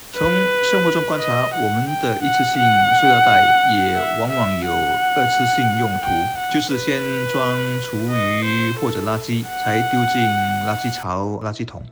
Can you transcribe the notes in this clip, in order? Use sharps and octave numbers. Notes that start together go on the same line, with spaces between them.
B4
D#5
F#5
G5
F#5
F#5
E5
E5
F#5
G5
F#5
B4
D#5
C5
A4
F#5